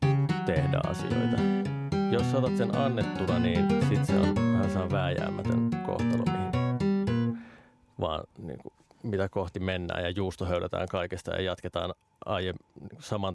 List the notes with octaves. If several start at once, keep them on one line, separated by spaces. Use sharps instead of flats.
C#3 G4
F#3 F#4
C#3 F#4
F#3
C#4
A#2 B3
G3
C#3
G3
B2
G3
A#2 B3
F#3 D4
C#4
A#2 B3
G3
A#3
C#3 B3
B3
G3 C#4
D4
A#2 C#5
G3
C#3
G3
A#2
F#3
A#2 D5
F#3
B2 C#5
G3
A#2 B4